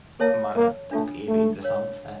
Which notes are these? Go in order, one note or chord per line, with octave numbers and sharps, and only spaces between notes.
A#3 A4 C#5 E5 A5
A#3
A3 D4 F4 A4
A3
A#4 C#5 F5